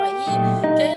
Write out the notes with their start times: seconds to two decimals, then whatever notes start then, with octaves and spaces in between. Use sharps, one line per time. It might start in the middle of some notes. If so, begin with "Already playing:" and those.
Already playing: G4 G5
0.27 A#2 F#3 A3 D#4
0.64 D#4 D#5